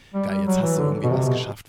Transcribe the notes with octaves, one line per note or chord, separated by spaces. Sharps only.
G3
G3
F#3
E3
D3
B2
C3
B2